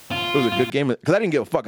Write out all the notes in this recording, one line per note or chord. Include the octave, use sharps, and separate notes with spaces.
F4
F4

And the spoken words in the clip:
It was a good game because I didn't give a fuck.